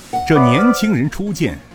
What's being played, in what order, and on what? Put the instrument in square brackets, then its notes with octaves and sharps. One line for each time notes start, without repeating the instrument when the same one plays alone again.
[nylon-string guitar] F#5
[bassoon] B3 [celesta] C#5 E5 B5 [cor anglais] D5
[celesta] C5 F6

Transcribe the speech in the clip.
这年轻人出剑